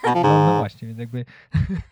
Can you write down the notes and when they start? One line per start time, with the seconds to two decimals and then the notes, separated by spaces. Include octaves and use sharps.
0.06 B2
0.15 F3
0.23 G#2